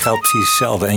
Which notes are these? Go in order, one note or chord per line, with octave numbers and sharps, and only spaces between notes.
E6
A#5
D#6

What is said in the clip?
geldt precies hetzelfde. En